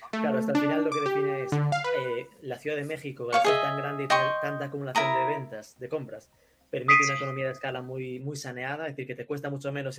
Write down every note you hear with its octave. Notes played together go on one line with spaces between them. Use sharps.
A3
D4
D6
G4
D3
F5
B4
C#5 F5 C#6
G#4 D#5 E5
D#5 G5 C6 C#6
E4 A#4 A#5 D#6
D#6 B6 C7 D7 D#7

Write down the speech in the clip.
claro, hasta el final lo que define es eh, la Ciudad de México, al ser tan grande y tener tanta acumulación de ventas, de compras, permite una economía de escala muy, muy saneada, es decir, que te cuesta mucho menos